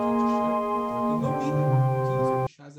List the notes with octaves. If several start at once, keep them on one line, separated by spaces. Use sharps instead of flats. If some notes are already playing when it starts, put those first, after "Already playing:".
Already playing: A#3 G#4 D#5 G#5 C6
A#3
D3 G4 C5 G5 C6
C3
C3